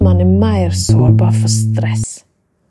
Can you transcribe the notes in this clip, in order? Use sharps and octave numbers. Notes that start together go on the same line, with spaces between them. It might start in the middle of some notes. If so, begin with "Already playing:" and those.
F#2
A2
B2
A2